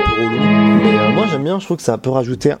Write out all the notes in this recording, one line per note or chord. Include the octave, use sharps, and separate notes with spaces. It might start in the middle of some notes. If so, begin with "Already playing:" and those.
Already playing: G#4
A2 E3 G#3 G#4
G#4